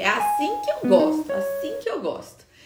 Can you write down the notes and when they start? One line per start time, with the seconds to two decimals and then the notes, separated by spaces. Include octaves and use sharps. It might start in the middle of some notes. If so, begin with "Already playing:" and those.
0.20 G#5
0.84 B3
0.99 D#4
1.29 C#5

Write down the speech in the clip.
É assim que eu gosto, assim que eu gosto.